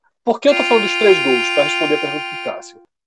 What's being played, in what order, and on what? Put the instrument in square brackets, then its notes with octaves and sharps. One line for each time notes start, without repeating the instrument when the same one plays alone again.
[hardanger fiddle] F4 G5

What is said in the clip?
Por que eu tô falando dos três gols? Para responder a pergunta de Cássio.